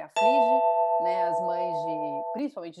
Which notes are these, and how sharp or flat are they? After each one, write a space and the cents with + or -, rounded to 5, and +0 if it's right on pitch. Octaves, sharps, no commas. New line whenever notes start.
B4 +0 E5 +20 A5 +0